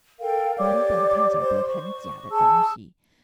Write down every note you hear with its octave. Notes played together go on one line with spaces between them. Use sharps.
A4 A#4 F5 G5
G4 C#5 D5 D6
C5
C#6
G#4 A5 E6